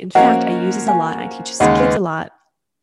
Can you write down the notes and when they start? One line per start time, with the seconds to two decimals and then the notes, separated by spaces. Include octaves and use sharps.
0.15 F3 A#3 C#4 F#4 A#4 D#5 F#5
0.88 F5 G#5
1.60 D#2 C#3 G#3 D#4 G#4 D#5 F#5
1.80 B4